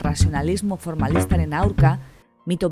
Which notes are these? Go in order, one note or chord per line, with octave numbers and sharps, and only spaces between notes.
E2
F#2
E2
G#2
E2
F#2
E2
F#2
C#3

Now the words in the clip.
rasionalismo formalistaren aurka, mito